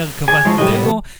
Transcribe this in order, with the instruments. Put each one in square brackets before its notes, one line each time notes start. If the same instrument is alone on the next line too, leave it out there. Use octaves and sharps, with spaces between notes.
[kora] G#4 D5 [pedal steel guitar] G#5
[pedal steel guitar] F3 G#3 [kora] C#4 E4
[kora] A2 C3 G3 [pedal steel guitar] D#5
[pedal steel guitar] B3